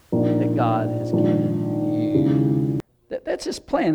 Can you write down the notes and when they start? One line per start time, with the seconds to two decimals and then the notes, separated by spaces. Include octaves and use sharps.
0.12 A#1 A#2 A#3 D#4
1.13 A#1 G#2 D#3
2.14 E1 D#2 C#3 E3